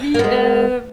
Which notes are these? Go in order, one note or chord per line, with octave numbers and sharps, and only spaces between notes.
G#3 A#3 B3